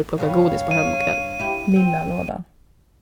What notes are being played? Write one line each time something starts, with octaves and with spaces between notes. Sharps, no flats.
G2 C#3 B3 C#5 F5
D#7
E4 G4
C4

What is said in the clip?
du plockar godis på hemkväll? Lilla lådan.